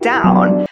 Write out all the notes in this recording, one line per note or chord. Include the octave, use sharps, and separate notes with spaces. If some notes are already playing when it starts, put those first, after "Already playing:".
Already playing: E4 F#4 G4 A#4
E4
F#3 B3
D4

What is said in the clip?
down.